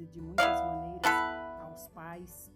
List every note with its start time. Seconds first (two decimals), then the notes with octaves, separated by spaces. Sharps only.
0.38 B3 E4 D5 F5
1.04 B3 E4 A4 B4